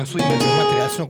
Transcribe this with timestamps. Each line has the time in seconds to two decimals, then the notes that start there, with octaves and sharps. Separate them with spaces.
0.19 C#4
0.30 A#4
0.40 G#4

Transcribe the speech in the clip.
en su dimensión material, sino